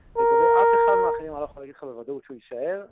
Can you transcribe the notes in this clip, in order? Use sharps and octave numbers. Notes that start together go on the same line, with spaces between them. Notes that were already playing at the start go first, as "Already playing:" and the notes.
A#4